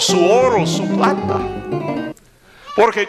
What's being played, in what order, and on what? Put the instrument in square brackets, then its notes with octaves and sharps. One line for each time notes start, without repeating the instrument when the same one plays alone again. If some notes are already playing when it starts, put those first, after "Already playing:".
[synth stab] F#3 [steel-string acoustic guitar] G4
[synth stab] F#3
[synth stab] G1 [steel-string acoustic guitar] F#4
[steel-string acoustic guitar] D#4
[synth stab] E3
[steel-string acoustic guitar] F4
[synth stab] G3 [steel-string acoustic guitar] D4
[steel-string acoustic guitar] D#4
[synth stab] G3 [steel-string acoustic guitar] E4
[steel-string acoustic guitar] F#4
[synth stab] G#3 [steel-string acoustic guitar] G4
[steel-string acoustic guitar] G#4
[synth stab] G2
[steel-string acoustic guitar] G4
[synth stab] G#1 [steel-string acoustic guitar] F#4
[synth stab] G#2
[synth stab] D3 [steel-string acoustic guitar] F4
[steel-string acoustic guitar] E4
[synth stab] A#3 [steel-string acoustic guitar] D4
[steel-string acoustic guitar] D#4